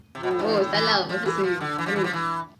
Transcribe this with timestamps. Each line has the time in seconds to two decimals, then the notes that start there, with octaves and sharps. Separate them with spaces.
0.15 C3
0.23 B2
0.31 A2
0.39 G2
0.57 A2
0.74 E3
1.09 F3
1.25 E3
1.43 F3
1.61 D3
1.78 E3
1.86 F3
1.96 E3
2.04 F3
2.13 E3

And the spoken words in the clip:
oh, está al lado, pues, ¿no? Sí, fresh.